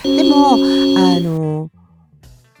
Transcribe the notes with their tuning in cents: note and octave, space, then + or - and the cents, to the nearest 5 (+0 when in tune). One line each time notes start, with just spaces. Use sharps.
C#4 +0 F#4 +5 C5 +45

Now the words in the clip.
でもあの